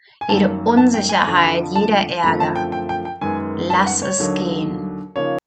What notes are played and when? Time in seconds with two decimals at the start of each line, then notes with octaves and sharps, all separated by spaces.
0.21 G#5
0.28 F#2 D#3 F#3 A#3 A5
0.77 A5
0.94 G5
1.09 G#5
1.26 F2 D3 F3
1.75 A5
2.23 F#2 D3 F3 A3 C4 A#5
2.40 A5
2.56 G5
2.72 G5
2.89 G5
3.05 G5
3.21 F#2 D#3 G#3 B3 G#5
3.70 A5
3.86 F#5
4.03 C#5
4.18 D#2 D3 F#3 A#3 D#4
5.16 C#3 F3 A#3 D#4 C#5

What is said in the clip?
jede Unsicherheit, jeder Ärger. Lass es gehen.